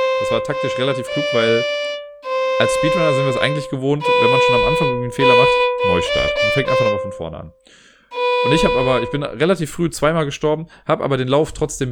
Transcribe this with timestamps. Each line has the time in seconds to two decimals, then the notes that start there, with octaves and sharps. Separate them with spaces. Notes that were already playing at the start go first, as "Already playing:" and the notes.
Already playing: C5
0.50 C5
1.09 D5
2.26 C5
4.02 B4
5.20 B4
5.79 B4
6.08 D5
6.37 D5
6.66 C5
8.14 B4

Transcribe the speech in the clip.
Das war taktisch relativ klug, weil als Speedrunner sind wir es eigentlich gewohnt, wenn man schon am Anfang irgendwie einen Fehler macht, Neustart. Man fängt einfach nochmal von vorne an. Und ich habe aber, ich bin relativ früh zweimal gestorben, habe aber den Lauf trotzdem